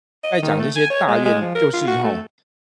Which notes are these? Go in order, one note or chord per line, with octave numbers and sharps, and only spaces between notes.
D#5
D#3
A3
G#5
C#5
G#3
G#3
F3
A#4
F4
F#4
A3